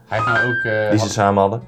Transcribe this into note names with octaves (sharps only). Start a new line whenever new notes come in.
D#6
F6
G6